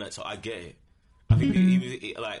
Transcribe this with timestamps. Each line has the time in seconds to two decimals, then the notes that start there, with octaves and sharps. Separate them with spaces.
1.30 A2
1.36 D#3
1.43 C#4
1.49 G#3
1.56 F#3